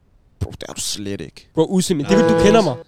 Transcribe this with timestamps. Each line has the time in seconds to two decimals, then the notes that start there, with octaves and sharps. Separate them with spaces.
2.09 E3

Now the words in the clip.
Bro, det er du slet ikke. Bro, udseende. Nej, Det vil det du kender jeg mig.